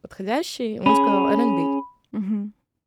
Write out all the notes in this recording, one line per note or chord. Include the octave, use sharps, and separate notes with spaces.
C#4 G#4 B5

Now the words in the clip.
подходящий? Он сказал R&B. Мгм.